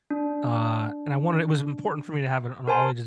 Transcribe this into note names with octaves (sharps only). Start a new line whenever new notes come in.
D4
A#4 C5 G#5 A5 C6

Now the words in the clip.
uh, and I wanted it was important for me to have an, an all ages